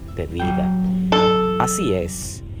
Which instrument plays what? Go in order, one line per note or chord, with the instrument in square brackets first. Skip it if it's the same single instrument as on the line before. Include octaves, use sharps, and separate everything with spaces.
[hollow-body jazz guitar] F#3 G5
[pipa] A4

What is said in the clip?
de vida. Así es.